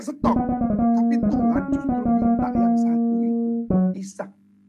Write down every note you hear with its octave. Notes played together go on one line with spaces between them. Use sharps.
A#3
B3
B3
A#3
G#3
A#3
G#3
B3
A#3
C#4
C#4
B3
A#3
A#3
B3
A#3
F#3